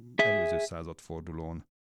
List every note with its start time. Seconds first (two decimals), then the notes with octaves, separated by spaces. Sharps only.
0.19 G#4 E5